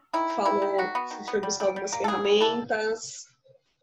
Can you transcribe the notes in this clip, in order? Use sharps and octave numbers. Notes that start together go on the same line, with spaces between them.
D#3 E4
D#3
D#3 E4
D#3
D#3 F#4
B3
D#3
B3
G3
G3
G3
A#3
A4
E3 G#4
G3
E3 A4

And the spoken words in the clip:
falou que foi buscar algumas ferramentas.